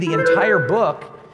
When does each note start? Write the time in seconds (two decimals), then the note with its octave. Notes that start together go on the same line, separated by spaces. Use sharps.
0.07 E4
0.12 A4
0.18 C5
0.24 B4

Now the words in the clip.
the entire book